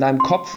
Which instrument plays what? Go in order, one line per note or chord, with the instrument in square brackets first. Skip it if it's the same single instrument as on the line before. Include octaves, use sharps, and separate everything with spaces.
[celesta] C6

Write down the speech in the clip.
deinem Kopf